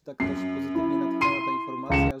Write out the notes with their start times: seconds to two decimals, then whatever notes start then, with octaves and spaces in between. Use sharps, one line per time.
0.20 F#2 C7
0.75 E4
1.21 C6 C7 D#7
1.90 C#2 C#7 E7